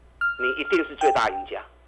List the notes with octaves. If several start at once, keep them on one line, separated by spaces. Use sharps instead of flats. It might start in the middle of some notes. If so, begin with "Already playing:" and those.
F6
G5